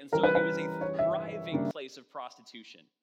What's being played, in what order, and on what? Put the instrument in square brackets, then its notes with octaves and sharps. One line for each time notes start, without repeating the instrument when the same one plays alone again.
[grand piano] E3 G3 C#4 [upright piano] A#4
[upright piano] B4
B4
C#5
E5
[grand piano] C#3 G3 A#3 D4